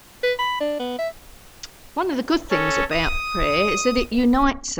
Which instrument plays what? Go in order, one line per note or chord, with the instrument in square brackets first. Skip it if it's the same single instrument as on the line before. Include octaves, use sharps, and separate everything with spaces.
[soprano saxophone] B4
B5
D4
B3
E5
[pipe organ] C#4 A4
D#6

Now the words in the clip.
One of the good things about prayer is that it unites